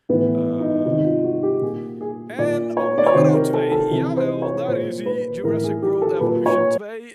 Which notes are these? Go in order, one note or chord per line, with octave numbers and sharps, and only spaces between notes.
A2 E3 B3
D#4
C3 D#3 D#4
F4
F#4
G4
A#2 G#4
G#4
A#2 D5
C#5
D5
C#5
C3 D#3 C5
A#4
A4
A4
C3 E3
C5
C#5
A#2 C5
B4
A2 E3 A#4
G#4
G4
A4
A#2 B4
C#5